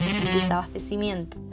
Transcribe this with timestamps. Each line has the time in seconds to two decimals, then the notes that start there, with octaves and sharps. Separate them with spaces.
0.01 F3
0.07 G3
0.13 G#3
0.19 F3
0.25 F#3